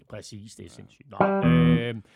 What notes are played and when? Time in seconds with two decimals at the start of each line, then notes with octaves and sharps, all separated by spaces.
1.20 G3
1.43 E2